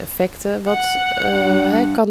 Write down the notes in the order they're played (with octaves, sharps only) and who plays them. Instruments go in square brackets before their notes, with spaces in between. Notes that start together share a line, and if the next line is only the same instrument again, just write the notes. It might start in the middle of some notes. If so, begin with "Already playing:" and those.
[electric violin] F#5
[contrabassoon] G2